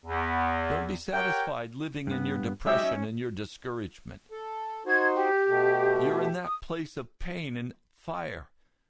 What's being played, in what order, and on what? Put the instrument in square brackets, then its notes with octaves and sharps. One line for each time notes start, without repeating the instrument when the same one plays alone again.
[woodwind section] E2
G4 A#4 C#5 F#5 G5
[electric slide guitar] G2 B3
[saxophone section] F#3 D#4 E5 [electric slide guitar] G#3 G4
[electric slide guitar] C#4
[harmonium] A4
[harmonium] D#4 F#4 C5 [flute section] G#6
[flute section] G4
[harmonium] B2 A3
[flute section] D#6